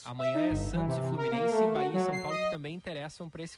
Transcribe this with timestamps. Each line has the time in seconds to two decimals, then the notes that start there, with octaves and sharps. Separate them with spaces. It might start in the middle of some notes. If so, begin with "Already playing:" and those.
0.19 E5
0.35 D#4
0.50 G1
0.74 E3
0.87 C3
1.17 A#4
1.31 A#3
1.51 A3
1.75 F#4
1.94 F#3
2.12 C7
2.30 D#5